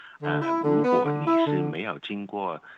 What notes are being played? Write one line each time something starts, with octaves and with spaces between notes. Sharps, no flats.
D3
E4
D3
B3
D3
E4
D3